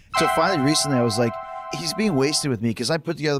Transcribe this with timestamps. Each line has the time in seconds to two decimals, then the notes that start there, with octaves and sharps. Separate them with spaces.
0.14 E5 F#5 G5 C6 E6